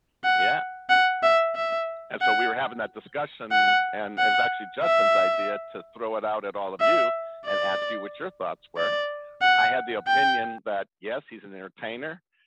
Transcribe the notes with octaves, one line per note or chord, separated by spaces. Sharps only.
F#5
F#5
E5
E5
F#5
F#5
F#5
E5
E5
D5
D5
F#5
G5